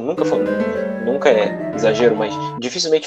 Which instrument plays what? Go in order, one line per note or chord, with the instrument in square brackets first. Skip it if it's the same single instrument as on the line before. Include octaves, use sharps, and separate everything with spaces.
[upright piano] D#3 [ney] B4 C5
[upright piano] G3
[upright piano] G#3 [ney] C5
[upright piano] A3
[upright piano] G3 [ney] C#5
[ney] C#5
[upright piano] F#3 [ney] D5
[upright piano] F3 [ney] D#5
[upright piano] D#3 [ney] E5
[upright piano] D3 [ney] F5
[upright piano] D3 [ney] E5
[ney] F5
[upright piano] D#3
[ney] A5
[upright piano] D3 [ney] B5
[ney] B5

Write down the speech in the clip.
nunca, nunca é exagero, mas dificilmente